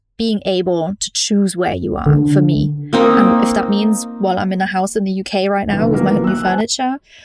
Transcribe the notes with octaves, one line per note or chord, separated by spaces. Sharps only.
D3
A#3 C4 D#4
F1 B2 D3
D#3 E3 F#3 A#3 B3 A#4
E6 F#6
C5 G#5 A5 F#6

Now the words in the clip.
being able to choose where you are for me. And if that means, well, I'm in a house in the UK right now with my new furniture,